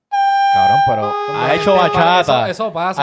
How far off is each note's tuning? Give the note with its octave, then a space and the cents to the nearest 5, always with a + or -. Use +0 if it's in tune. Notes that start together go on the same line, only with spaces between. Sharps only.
G5 +20
G#4 -15